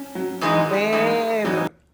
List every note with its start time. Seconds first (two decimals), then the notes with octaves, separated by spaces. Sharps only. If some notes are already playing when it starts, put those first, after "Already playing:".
Already playing: C#4
0.15 F#3
0.41 G#2 E3 G#3 D#4
0.93 G#2 E3 G#3 D#4
1.44 E3 F#3 G#3 D#4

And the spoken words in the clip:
ver